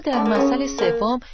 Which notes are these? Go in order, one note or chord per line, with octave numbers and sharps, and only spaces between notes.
D3 D4
A#3
C#3 C#4
A#3